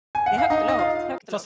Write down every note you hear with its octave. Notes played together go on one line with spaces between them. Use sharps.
G#5
F#5
F5
D#4 D#5
D#5
F4 F5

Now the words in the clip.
det är högt och lågt. Högt och Fast lågt.